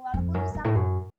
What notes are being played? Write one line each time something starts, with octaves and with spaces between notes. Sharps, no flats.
F2
F#2
F#2
A2
F#2